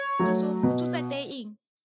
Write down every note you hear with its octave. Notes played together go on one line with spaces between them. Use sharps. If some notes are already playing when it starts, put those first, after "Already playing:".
Already playing: C#5
F#3 A3
B2